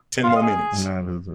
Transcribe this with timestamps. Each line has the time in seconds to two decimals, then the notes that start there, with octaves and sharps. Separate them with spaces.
0.23 F4
0.30 F5
0.36 D#5
0.42 G#4